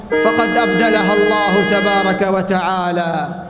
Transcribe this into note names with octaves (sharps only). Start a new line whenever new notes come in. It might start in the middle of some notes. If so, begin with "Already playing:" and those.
D#4 G#4 A#4